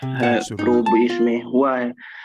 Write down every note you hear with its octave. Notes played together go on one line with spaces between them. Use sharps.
C3
F#5
D#4
A5
F4